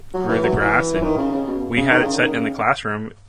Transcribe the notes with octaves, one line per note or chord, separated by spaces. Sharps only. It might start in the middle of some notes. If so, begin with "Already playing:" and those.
F#3
E3
F#3
E3
E3
D#3
C#3
C#3
B2
C#3
D#3
C#3
D#3
C#3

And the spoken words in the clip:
grew the grass, and we had it sitting in the classroom.